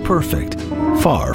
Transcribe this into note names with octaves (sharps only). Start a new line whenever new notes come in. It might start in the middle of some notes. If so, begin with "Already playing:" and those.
Already playing: A2 G3 C4 D#4
D4
D#4
F4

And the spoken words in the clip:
perfect, far